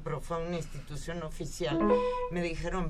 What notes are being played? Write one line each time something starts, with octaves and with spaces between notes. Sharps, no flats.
E4
G#3
B4